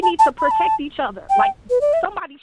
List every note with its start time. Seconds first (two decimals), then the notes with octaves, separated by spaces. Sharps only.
0.03 A5
0.19 A5
0.39 B5
0.51 A5
1.30 G5
1.70 B4
1.81 D5
1.93 E5